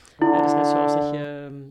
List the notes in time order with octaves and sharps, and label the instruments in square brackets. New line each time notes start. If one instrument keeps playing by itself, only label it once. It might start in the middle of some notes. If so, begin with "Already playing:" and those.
[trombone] D3 [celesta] E4